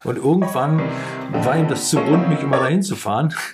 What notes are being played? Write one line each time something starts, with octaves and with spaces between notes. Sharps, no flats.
C#5 D#5 G5 B5
C3 D#3 E3 G3
F2 A#2 D3 F3 D#5 G5
G#3 A#3 C#4 D#4 F4 A4
F#3 A#3 C4 C#4 D#4 E4
A4 A#4 C#5 D6 G#6 A6